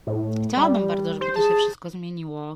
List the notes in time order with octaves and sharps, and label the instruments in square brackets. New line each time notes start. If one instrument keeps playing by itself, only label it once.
[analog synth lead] A2
G3
C5
[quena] G#4 [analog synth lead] A5